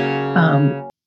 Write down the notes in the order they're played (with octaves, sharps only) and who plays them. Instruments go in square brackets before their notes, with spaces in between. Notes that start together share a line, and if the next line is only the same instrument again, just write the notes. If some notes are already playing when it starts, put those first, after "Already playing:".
Already playing: [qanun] C#3 F#3 A#3 C#4